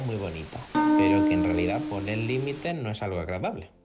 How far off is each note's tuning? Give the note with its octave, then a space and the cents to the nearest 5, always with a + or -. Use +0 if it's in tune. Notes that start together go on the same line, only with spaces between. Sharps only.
D#4 -35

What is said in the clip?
es muy bonita, pero que en realidad poner límites no es algo agradable.